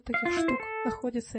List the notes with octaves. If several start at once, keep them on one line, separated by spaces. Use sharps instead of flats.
F5
F4
E4
C5
A4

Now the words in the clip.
таких штук находится.